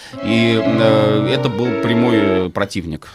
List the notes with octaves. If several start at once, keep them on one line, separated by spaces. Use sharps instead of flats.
C4 C#4 E5 C6
C3 C4 D4
A#4
C#4 E4 A4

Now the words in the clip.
И э, это был прямой э, противник противник.